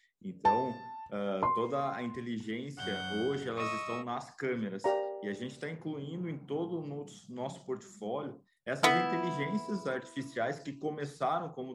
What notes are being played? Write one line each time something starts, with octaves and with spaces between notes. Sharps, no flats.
A5
C6
F#2 F#5 G6
D#5 C#6 D#6 E6
G4 A#4 D5 F5 A#5
B3 E4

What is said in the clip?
Então, uh, toda a inteligência hoje elas estão nas câmeras e a gente está incluindo em todo o nosso portfólio essas inteligências artificiais que começaram, como